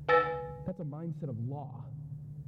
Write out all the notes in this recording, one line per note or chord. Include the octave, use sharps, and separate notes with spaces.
B4 G#5 E6 A6 A#6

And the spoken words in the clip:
That's a mindset of law,